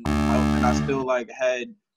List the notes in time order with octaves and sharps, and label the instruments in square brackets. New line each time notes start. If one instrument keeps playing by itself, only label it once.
[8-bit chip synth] D2